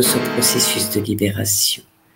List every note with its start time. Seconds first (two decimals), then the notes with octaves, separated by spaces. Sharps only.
0.04 B2 D#3 G#3 A3